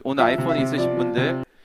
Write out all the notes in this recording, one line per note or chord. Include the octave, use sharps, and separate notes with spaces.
F3 E5
C3
E5
C3
F3 D5
F3
C3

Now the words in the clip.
오늘 아이폰 있으신 분들